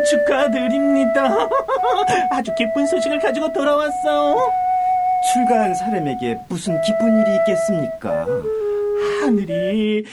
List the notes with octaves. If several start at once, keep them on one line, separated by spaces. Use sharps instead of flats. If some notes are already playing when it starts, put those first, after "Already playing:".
Already playing: D5
E5
F#5
E5
F#5
E5
D5
B4
A4
G#4
D5